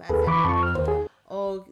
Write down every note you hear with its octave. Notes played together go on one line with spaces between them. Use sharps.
D#2 G#4 A4 B4
E3 B5 C#6 D6
F2 A5 C#6
F6
D#2 C5
G#4